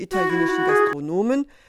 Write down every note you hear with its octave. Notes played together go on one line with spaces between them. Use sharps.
F#4
E4
F#4
G#4